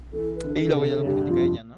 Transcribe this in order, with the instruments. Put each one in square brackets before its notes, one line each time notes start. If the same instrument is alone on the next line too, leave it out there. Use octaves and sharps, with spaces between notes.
[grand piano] E3 [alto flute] A4
[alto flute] B4
[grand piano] D3
[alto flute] A4
[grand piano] C3
[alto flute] A4
[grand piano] G2 [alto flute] G4
[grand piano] F2 [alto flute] F4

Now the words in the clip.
Y luego ya lo critica ella, ¿no?